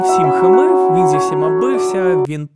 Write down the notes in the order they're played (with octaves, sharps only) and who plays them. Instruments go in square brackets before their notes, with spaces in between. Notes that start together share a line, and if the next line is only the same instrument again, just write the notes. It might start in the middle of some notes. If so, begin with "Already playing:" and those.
Already playing: [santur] F#3 B3 F#5
E4 E5
C#4 E5
F#3
F#3 F#5
C#4
E4
F#3
A3 C#5
F#3
A3
D4
A3 D5
F#3
F#3